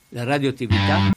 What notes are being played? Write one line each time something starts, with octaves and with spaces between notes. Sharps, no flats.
G2